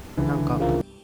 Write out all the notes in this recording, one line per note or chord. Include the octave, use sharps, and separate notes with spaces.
C#2 D3 E3
C#3 F3 A#3